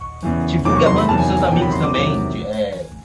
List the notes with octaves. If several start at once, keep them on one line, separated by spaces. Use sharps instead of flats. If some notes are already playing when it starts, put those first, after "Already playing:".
Already playing: C#6
E2 C#3 E3
E2 C3 D#3 F#3 D6
C#6
C6
B5
E2 C3 D#3 F#3 A5
G#5
G#5
G#5
E2 C3 D#3 F#3 G5
B5
C6
D6
E2 C3 D#3 F#3 D6